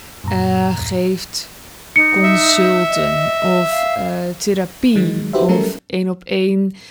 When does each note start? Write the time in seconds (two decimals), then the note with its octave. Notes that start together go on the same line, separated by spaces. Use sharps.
0.24 F#2 A#2 A#5
1.96 D#4 C#7
2.24 E5
2.89 D#5
3.69 F5
4.95 D#3 F#3 G#3
5.33 D#4 F#4 G4 B4 C5 E5
5.49 F#3 G3 A3 C#4 A4 A#4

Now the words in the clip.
uh, geeft consulten of uh, therapie of één op één